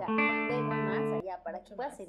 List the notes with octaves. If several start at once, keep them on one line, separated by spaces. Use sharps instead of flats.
A3
D4
A3
D3
A3
D3